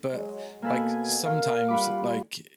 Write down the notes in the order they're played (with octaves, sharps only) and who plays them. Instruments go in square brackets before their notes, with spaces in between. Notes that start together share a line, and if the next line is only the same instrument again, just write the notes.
[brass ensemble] F#3 G#3
[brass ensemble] B2 [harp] A#3 A4 B4 [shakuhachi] G#5
[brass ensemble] A#4 [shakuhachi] F5
[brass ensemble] G3 F4 [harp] F#5 B5 D6